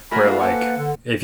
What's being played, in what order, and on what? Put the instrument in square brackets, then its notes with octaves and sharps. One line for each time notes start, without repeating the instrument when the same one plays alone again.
[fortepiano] A3 F#4 A#4 [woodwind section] G#5 A#5 B5
[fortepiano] G#3 D4 F#4 [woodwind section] F4 E5 F5
[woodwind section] A#3 B4 F#5 [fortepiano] A4 C5 G#5
[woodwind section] D3